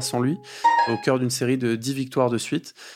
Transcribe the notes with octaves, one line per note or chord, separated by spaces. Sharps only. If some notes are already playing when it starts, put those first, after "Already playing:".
Already playing: G#4
A#5
G#5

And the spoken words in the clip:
sans lui, au cœur d'une série de dix victoires de suite.